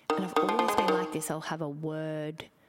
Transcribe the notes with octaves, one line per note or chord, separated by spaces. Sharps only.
D#3
D#3
F3
F3
G#3
F3
D#3